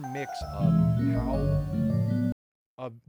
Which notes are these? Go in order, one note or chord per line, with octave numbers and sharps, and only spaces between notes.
G5
F#5
F5
D2 E5
C3 E3 G#3
A#2
F#3 A#3 C#4
G#1 D#5
G2 D3 F#3 C#5
F#2
C#3 F3 A3
A2 D5
F#3 B3